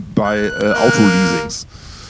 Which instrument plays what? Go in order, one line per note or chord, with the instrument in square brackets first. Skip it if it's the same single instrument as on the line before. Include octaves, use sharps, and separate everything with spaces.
[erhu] F#6
[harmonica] A#3